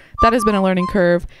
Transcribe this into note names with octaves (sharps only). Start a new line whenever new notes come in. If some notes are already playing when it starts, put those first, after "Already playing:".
D6
D6
C6
C6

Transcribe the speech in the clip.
that has been a learning curve.